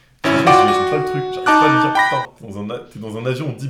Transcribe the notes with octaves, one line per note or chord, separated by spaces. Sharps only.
G#1 C#4 E4
F4 F#4 D5 F#5 G5 D6
F#4
D#4 A5 D6 F#6
G5 B5 A#6